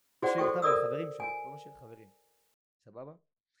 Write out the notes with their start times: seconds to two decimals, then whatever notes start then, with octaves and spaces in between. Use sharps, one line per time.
0.22 F#4 G#4 C5 D5 F#5
0.38 F#4 A4 C5 G5 C#6
0.62 A4 A#4 D5 D#6 E6
1.20 G#5